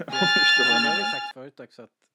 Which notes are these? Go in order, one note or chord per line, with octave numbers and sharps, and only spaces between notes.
G#5 F6 A6